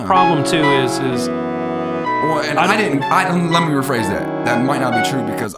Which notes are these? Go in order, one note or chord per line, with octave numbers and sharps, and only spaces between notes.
C#3 F#3 C#4 E4 G#5
B5
F#2 E3 B3
B2 A3 D#4 B5
C#3 F#3 C#4 A5
B5
D#3 F#3 C#4 E4 A5
G#5
D#3 F#3 C#4 F#5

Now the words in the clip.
problem too is is Well, and I I, didn't. I let me rephrase that. That might not be true because